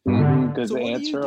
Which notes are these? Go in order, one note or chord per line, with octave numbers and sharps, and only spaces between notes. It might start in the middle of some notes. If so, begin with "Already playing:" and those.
G2
G#2
D3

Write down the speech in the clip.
Mm-hmm. Because So the ants are do?